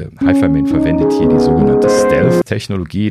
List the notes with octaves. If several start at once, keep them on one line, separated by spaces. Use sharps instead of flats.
C#4
D#4
G#4
B3
G#3
C5
C5
F3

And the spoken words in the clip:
Hi-Fi-Man verwendet hier die sogenannte Stealth-Technologie.